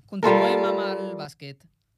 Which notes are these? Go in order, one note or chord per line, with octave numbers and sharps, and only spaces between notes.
G3 F4 A4 A#4